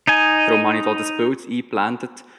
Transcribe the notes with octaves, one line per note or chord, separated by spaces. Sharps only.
D#4 D#5 G#5